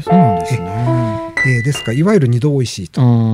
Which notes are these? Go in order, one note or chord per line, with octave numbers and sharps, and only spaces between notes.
A4 F5
E4
B6
F7